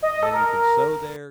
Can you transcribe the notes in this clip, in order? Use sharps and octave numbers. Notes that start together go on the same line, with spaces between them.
D#5
D#5
A4
A#4